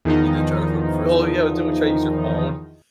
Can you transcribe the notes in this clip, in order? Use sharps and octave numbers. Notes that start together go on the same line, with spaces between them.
E2 D#3 F3 D#4